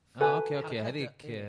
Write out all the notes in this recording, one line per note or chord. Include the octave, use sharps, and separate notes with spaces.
F#4 A4 B4 G#5